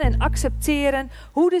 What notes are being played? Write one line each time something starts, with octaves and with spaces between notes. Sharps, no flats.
A1